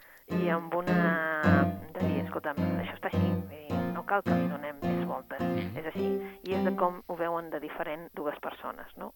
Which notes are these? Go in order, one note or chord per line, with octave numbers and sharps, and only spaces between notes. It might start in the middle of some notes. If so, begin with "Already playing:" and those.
D3 F3 G#3
D3 F3 G#3
G2 F3 C4 D#4
G2 F3 C4 D#4
G2 F3 C4 D#4
G2 F3 C4 D#4
A#2 F3 C4 F4
A#2 F3 C4 F4
A#2 F3 C4 F4
A#2 F3 C4 F4
G3 C4 G4
G3 C4 G4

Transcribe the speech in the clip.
i amb una... de dir, escolta'm, això està així, dir, no cal que li donem més voltes, Mhm. és així. I és de com ho veuen de diferent dues persones, no?